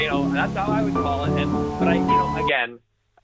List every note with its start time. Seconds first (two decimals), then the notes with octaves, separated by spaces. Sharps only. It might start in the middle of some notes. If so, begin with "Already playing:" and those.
Already playing: C#2 C#6
0.11 C#3 F3
0.39 C#2
0.68 C#3 F3
0.95 F2 D6
1.24 D3 F#3
1.52 D2
1.80 C#3 F#3
2.09 D2 B5